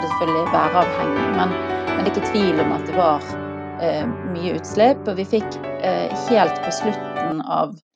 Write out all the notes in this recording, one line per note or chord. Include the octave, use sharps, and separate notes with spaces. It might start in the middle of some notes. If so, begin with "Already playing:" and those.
Already playing: F#2 E3 B3 D4 G5 B5
B5 D6
B5 D6
F#2 E3 B3 D4 A5 C#6
B4 D5
A4 C#5
C#5
G4 B4
F#2 E3 B3 D4 E4 G4
F#4
E4
F#4
F#2 E3 B3 D4 E4
F#4
F#4 A4
E4 G4
F#2 D3 G3 D4 F#4 A4
F#4
F#2 D3 G3 D4
F#2 D3 G3 D4
F#2 D3 G3 D4
C#3 G3 B3 D4 F#4
C#5 E5
D5 F#5
C#3 G3 B3 D4 F#5 A5
E5 G5
D5 F#5
E5 G5
C#3 G3 B3 D4 F#5 A5
D5 F#5